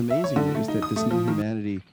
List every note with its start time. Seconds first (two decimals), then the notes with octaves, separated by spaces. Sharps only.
0.10 E5
0.24 C#5
0.36 D3
0.55 A3
0.68 D#4
0.82 D#6
0.96 A3
1.11 F3
1.28 D#3